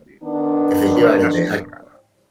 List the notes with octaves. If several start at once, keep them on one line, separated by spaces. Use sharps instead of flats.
D#3 B3 D4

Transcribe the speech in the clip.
tío. Efectivamente,